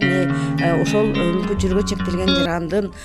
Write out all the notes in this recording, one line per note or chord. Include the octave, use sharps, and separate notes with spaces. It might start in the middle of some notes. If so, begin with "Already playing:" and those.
C#3
D#2
C#3
G#3
G#3
F#2
F#2
F#2
C#4